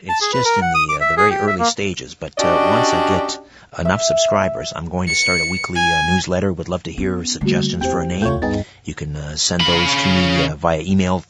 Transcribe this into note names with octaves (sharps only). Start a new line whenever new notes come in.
A5
G#4
B4
A#4
F#5
D#6
D6
E5
G#4
G4
E5
A#3
C#4 D4 F#4 G4 D5 D#5
E5
C#7
G#5
B3 C#4 D#4
D3 G3 A3 A#3 F#4
E2 C4 G4 C5 G5
D2 A3 F4 C#5 G5 G6
G2 B3 D#4 G#4 D#5 G5 A6
C#3 B5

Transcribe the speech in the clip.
It's just in the uh, the very early stages. But uh, once I get enough subscribers, I'm going to start a weekly uh, newsletter. Would love to hear suggestions for a name. You can uh, send those to me uh, via email.